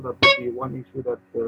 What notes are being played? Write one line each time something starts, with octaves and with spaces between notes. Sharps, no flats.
C#5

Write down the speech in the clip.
That would be one issue that